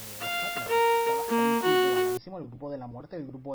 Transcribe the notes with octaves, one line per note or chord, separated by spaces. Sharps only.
F5
A#4
A#3
F#4